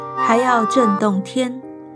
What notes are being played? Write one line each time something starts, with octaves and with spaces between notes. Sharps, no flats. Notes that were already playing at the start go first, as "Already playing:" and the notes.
Already playing: G4
C4 A#5
A#5
G4 A5
D4 D5